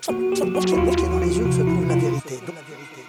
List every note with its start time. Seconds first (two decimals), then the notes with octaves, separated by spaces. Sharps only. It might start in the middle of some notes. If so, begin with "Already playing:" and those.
0.09 A#3 F#4
0.32 G4
0.43 F#3
0.55 F#4
0.72 E4
0.77 D#2 F4
0.99 F#4
1.11 F3
1.22 F4
1.45 C3 F#4
1.67 E4
1.79 C3
1.90 F4